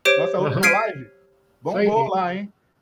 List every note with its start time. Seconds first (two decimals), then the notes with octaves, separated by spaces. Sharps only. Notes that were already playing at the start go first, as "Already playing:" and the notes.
0.05 G4 C5 C#5 D7
0.63 F6 G#6 B6 C7 D7 D#7